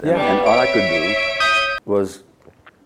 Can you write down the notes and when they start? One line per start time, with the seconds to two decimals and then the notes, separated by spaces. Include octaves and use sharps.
0.16 G3 B3
0.46 C#5 E5 D7
1.40 D#6 G6 D#7